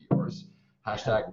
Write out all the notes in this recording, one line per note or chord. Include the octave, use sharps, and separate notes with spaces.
A2 C#3 E3 G3 A#3